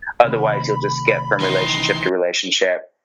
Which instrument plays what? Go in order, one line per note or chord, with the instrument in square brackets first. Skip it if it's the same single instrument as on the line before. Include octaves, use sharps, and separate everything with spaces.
[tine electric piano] C3 D#3 A3 [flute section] B5
[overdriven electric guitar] E3 D#4 [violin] A#5 C6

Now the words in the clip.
Otherwise, you'll just get from relationship to relationship,